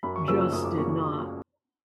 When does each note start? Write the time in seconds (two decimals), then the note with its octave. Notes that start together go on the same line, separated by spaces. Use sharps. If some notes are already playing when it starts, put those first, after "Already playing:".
0.03 F#2 B5
0.16 C#6
0.28 C#3 F3 A#3 E6
0.41 E6
0.53 F#2 D#6
0.64 D6
0.78 C#3 F3 A#3 C#6
0.90 C#6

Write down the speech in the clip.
just did not